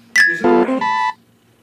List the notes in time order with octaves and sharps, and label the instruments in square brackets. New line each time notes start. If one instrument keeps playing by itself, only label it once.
[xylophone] G#6 A6 B6
[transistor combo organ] B3 F4 A4
C4
A5 B5